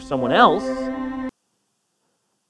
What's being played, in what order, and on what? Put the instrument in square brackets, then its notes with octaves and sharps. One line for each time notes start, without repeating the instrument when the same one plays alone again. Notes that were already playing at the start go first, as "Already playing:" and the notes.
Already playing: [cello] C4
[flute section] C5 E5
G4
C5 E5
D4